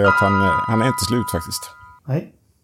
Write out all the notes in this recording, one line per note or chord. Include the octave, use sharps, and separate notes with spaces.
B5 D#6 F6